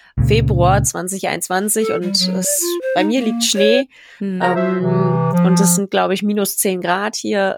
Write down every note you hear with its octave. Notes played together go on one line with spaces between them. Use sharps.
C#2 A#2 C#3
A4
G3
F#3
D5
F4
C5
D#4
A#3
C#5
C#3 F#4 A#4 C#5 A#5
F3 F4 C5 E5
C3 E3
F3